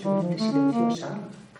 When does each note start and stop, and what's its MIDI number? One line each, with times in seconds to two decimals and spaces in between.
0.04 0.17 55
0.22 0.33 53
0.39 0.50 57
0.52 0.70 61
0.72 0.92 58